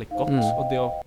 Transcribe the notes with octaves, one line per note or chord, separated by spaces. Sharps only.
D#4 C5 F5
F5
D#5 G5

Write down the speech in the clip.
likt godt. Mm. Og det å